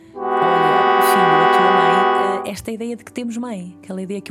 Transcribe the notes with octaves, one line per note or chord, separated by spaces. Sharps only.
G#3 B3 F#4 G4